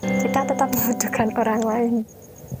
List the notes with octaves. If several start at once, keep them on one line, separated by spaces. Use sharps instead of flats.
G2 B2 G3 B3 C4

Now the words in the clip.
kita tetap membutuhkan orang lain.